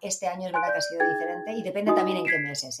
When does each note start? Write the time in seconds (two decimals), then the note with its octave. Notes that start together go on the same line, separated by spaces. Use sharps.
0.54 G#5 C6 F#6 D7
0.67 D5 G6
1.00 D#4 G#4 G5 G#6 A6
1.87 D#4 E4 F#4 D#5 G#5 D#6
2.25 G#6 B6 C7 D7 E7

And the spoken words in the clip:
Este año es verdad que ha sido diferente y depende también en qué meses.